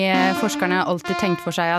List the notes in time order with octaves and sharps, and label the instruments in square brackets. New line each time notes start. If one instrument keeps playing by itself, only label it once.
[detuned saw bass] C4 [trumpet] F4
[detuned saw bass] D4
[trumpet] F4